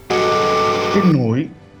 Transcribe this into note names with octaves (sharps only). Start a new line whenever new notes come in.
G2 F#3 F#4 G#4 A4 D#5 D6